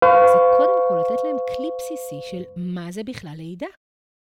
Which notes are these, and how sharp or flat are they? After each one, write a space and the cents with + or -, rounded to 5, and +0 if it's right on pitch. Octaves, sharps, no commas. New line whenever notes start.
C5 -45 F5 +0 C#6 +5